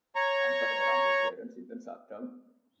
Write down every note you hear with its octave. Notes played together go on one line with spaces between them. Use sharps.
C#5 A#5 C#6